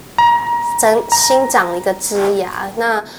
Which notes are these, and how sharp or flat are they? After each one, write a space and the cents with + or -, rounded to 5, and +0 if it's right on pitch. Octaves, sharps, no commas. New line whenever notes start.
A#5 +30
A#5 +15